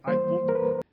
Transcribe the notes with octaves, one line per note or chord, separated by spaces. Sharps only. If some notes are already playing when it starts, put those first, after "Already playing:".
E3 G3 A#3 C5
A#4
B4